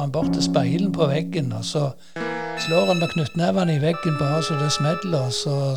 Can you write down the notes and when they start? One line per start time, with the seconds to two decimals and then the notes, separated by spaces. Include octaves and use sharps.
0.22 F3 C#4
2.16 E3 A#3
2.57 E6 A6 D#7
3.56 G5
3.93 D5 E6
4.15 D4
4.36 G#4